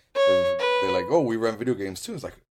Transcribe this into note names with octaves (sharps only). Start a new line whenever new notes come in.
C#5
B4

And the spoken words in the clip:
they would, they're like, "Oh, we rent video games too." It's like,